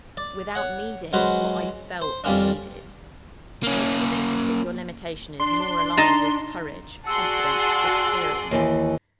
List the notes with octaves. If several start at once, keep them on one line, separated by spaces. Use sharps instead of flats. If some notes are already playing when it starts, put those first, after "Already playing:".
D5
C#5 F#5
F#3 G#3 C#4 F#4 B4 C5
C5
F2 F3 G3 A#3 C#4 D4
A#3 C#4
D4 C6
D#4 A5 A#5
F#4 G#4 D5 F#5 A5 C6 E6
D#2 E3